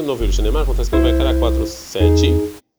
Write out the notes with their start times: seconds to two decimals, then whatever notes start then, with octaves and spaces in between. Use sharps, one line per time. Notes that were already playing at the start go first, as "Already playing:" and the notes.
0.20 F#1
0.93 C2 E4 C5
2.00 E2 D#4 G#4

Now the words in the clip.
do novilho. Shenemar, acontece que ele vai cair a 4, 7.